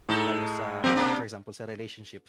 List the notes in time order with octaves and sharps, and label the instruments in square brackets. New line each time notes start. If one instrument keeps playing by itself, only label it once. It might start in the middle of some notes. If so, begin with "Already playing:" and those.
[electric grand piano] A2 [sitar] G#3 D#4 A4
[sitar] F3 A#3 A#4 [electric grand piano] C4
[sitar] B2 A#3 D4